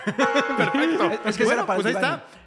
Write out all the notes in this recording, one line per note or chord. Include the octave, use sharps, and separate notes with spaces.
A#4 C5 G#5 C#6 E6 F#6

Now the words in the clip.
Perfecto. Es- es que bueno, era para pues ahí está.